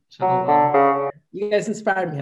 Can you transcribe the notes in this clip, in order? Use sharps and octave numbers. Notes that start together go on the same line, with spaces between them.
F#3
D3
C#3